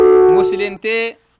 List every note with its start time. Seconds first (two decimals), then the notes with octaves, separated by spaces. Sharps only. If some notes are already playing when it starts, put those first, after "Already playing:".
Already playing: F#4 A4